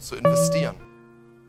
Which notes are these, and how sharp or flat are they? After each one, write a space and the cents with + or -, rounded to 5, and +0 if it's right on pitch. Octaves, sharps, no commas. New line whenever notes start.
E3 +0 D5 -45